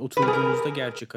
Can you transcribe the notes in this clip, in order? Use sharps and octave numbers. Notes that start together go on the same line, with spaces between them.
B4
G3
G#4
A#4